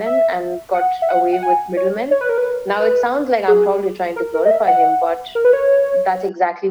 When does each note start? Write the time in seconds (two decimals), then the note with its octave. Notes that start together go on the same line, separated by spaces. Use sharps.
0.06 E5
0.74 F#5
1.02 E5
1.09 F#5
1.33 F#5
1.43 G#5
1.77 C#5
2.11 C#5
2.21 B4
2.29 A#4
2.38 B4
2.80 B4
3.48 G#4
4.16 A#4
4.34 A#4
4.45 D#5
4.51 E5
4.68 F#5
5.35 A#4
5.45 B4
5.53 C#5